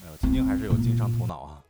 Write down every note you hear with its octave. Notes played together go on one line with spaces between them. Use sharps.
C4
A#2